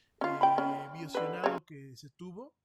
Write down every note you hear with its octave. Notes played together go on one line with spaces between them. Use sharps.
C#4 F4
G5 B5
C#4
D3 B4
C#3 C#5